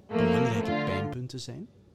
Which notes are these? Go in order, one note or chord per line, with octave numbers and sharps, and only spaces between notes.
F3 A3 A#3
D3 F4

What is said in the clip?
belangrijke pijnpunten zijn?